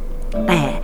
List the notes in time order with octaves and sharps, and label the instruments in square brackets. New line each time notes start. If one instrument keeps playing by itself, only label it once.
[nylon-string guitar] A3 E4 [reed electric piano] D5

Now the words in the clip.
แต่